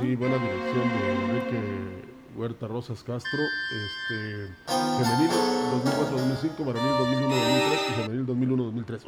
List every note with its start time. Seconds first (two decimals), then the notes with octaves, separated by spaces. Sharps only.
0.22 A#3 C4 F#4 C5
3.24 C6 G6 A6
4.68 D#3 F3 B3 C5 G5
5.03 F5 F#5 A5 C6
5.29 G#2 F#3 B3 A4 C5 C#6
5.86 D2 D#3 C#4
6.18 G#3
6.76 D5 A#5
7.30 D4 D#4 G4 D#6 E6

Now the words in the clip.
Sí, buena dirección de Enrique Huerta Rosas Castro. Este, femenil 2004-2005, varonil 2001-2003 y femenil 2001-2003.